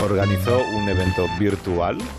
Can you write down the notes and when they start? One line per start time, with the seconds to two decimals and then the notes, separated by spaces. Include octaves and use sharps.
0.21 G#2 C#5
0.29 G2
0.36 F#2
0.43 G2 D#5
0.58 A5
0.94 F#2
1.07 F#2